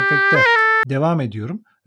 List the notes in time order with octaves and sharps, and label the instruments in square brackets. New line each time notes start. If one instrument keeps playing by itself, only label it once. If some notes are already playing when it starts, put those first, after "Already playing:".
Already playing: [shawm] G4
C5
A#4
A4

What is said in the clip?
Effect'te devam ediyorum.